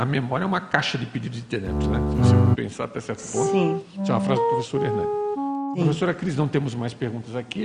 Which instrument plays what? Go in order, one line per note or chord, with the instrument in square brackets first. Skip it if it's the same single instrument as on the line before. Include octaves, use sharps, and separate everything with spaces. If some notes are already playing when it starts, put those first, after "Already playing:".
[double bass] D2
G2 B2
[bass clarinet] G4
G3
A#4
G#4
C#4
D3